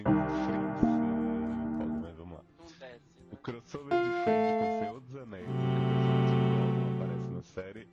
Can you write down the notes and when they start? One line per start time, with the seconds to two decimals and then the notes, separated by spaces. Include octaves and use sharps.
0.06 C2 D#3
0.83 A#3
3.91 F4 F5
4.27 A3
5.42 C3 F#3 A3